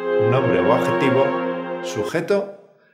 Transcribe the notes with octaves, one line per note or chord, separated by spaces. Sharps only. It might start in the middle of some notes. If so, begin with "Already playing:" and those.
Already playing: F3 C4 G#4 C5
A#4 C#5
G#4 C5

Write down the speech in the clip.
nombre o adjetivo, sujeto,